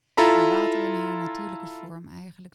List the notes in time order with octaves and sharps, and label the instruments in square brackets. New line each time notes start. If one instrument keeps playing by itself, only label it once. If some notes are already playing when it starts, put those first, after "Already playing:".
[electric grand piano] E4 F4 A4 A#5 B5